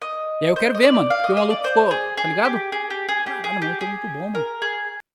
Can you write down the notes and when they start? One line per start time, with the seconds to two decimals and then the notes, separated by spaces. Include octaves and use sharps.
0.02 D#5
0.56 C5
0.75 D#5
0.83 D5
1.10 F5
1.24 D#5
1.37 D#5
1.50 D5
1.64 C5
1.91 G#4
2.17 G#4
2.45 G4
2.72 G#4
2.90 G4
3.08 G#4
3.26 G4
3.44 G#4
3.62 G4
3.81 G#4
4.35 A#4
4.62 G#4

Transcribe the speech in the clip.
E aí eu quero ver, mano, porque o maluco ficou, tá ligado? Caralho, o maluco é muito bom, mano.